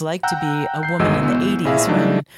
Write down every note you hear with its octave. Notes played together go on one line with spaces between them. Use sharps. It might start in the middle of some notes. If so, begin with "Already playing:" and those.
F#5 G5 A#5 E6 F#6 G6
G6 C7
G1 D2 B2 G#3 D#5 E6
E3 B3
A#1 E4 G#4 E5 F5 B5
E3 F#3 G3 A3 D4 D#4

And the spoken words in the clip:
like to be a woman in the '80s when